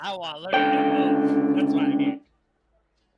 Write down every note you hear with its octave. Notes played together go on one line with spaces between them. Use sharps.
C#2 G2 D3 G5